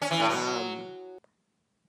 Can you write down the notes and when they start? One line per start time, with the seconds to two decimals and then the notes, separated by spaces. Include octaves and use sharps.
0.02 C#4
0.11 E3
0.20 A2
0.29 F#3